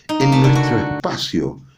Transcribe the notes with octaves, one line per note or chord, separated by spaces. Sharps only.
D#4
A#3
A3
D3
F#4